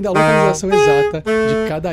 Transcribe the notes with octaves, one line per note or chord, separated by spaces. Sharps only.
D#3
G#4
A3